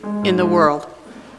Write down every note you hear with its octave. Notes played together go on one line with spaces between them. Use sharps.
G#3
G#2
G#3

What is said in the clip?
in the world.